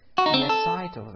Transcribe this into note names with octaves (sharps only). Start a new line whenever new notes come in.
F#4
D#4
C4
D4
A4